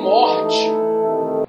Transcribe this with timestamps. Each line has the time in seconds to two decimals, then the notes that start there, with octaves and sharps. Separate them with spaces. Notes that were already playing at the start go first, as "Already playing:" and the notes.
Already playing: G2 E3 A3 D#4
0.42 E3 A3 E4 A4
1.00 C3 D#3 A3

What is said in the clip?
morte,